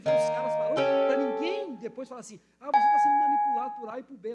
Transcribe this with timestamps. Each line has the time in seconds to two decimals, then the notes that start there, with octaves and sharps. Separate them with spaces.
0.06 D#3 A#3
0.77 C#4 G4 A4
2.74 G#5